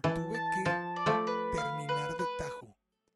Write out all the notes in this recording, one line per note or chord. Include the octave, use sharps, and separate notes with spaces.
E3 A5
A5
F3 A5
D5
F3 A3
B4
F5
B4
B4